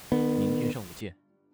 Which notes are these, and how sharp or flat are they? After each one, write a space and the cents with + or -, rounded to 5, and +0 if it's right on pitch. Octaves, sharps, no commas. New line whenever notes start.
D#3 -45 B3 +0